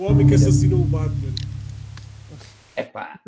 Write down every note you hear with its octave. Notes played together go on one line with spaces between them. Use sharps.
G#1 C#2 C3 D4